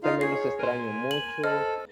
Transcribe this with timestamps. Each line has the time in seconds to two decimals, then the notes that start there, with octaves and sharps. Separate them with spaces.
0.04 D#4 F4 F5
0.21 G#4 C#5 C7
0.59 A#4 G#5 C6
1.11 F#7
1.44 A4 C5 D#5 F6